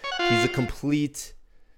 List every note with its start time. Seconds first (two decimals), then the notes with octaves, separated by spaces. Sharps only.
0.04 C#5
0.12 F#5
0.19 F4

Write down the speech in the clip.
he's a complete